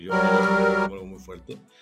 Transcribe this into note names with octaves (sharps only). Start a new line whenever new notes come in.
F#3 G3 A#4